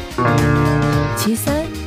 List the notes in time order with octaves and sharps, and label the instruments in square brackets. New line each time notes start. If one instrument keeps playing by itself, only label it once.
[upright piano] B2
[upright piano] A#2 [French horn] D3